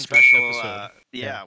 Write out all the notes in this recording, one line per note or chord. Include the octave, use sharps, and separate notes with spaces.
C#7 D7